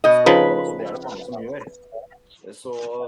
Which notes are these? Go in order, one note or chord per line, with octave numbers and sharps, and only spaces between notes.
B2 D#5
C#3 F3 D#4 B4